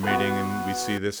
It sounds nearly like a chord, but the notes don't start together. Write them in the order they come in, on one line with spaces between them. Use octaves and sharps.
B4 B3 F#4